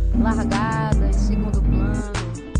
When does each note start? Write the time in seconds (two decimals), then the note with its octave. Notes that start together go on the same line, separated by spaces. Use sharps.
0.14 D2 A#3 C4 D4
0.60 B1 E2 C#3 F#3
0.73 D3 F3 A3
0.97 F#2 D4
1.12 A#2 G3 G#3
1.64 B1 G#2 B2 D3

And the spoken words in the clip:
largada em segundo plano.